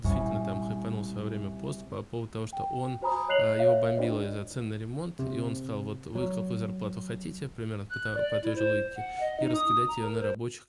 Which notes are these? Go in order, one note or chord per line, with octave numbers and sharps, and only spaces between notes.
C2 A#2 C#4
G5
F#4 C5 G#5 A#5 B5 D#6
C#5 D#5 F#6 C7 F7 F#7
C#5 E5 F5
D4 F#4 B4 C5 D5 D#5
C3
F#3
F#6
D5
E4
C5
F#5
D#5
D#4
D#6
A#5
A#4
C5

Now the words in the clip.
действительно там хайпанул в свое время пост по поводу того, что он, а, его бомбило из-за цен на ремонт, и он сказал, вот вы какую зарплату хотите, примерно по, по той же логике, и раскидайте ее на рабочих,